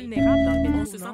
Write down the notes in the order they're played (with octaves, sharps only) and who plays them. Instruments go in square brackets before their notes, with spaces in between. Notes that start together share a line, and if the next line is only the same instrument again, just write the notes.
[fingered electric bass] D#1 A2 C#4 [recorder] E5
[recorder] D4